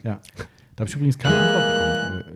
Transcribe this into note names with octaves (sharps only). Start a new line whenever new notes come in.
E3 G3 G#3 A#3 F#6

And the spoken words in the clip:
ja. Da habe ich übrigens keine Antwort bekommen, äh,